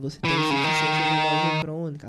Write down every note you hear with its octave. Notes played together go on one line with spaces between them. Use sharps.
E3
D#3
C#3
D#3